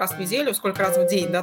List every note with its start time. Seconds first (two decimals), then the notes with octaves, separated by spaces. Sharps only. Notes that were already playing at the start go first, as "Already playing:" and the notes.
0.10 D#3
0.75 D#3
0.84 F3
1.21 F#3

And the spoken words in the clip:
раз в неделю, сколько раз в день, да,